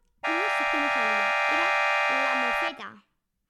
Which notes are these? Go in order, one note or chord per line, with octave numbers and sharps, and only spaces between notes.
D5 E5 F5 G5 G#5 A#5